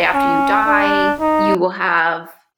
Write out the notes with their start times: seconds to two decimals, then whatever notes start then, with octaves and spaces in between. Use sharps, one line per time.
0.14 C#4
0.67 D4
1.20 D#4